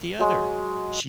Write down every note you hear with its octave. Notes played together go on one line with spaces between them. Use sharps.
F#3 G#3